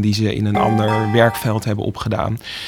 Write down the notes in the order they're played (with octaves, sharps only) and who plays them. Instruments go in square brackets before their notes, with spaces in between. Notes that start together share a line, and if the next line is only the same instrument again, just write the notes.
[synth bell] G3 [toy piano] G#4 F#5 [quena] G5
[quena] G5 [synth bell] A#5 D6 B6